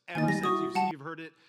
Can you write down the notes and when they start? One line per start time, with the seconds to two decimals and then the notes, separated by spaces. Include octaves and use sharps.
0.15 D#3 A#3 D#4 G#5 A6
0.28 G3 A#6
0.43 E4 F#4 C#6 D#6
0.75 G3 F#5 A5